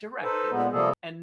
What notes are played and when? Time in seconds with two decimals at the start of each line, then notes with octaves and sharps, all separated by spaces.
0.23 D#4 A4 B4 C5
0.50 A#2 G#3 B3
0.72 C3 F3 G3 A#3 G#4 A4